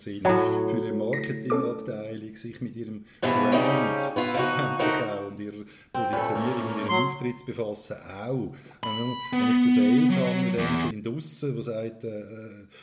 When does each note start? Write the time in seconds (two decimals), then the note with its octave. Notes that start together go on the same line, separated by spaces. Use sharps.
0.25 A2 F#3 C#5 F#5 A#5
1.13 A#6
1.50 C#4 A4 D6
3.22 G2 B2 E3 F3 B3
3.52 C#3 F3 G3 C#4 D#4 G4
4.16 B3 E4 F4
4.34 F3 D#4 F#4
4.79 A3 D#4 F#4 A#4 C5
5.94 C4
6.13 A#2 C#4 A4 B4
6.35 A2 A#3 C#4
6.89 F#3 C6
8.83 B5
9.33 B3
10.10 F#3
10.58 E2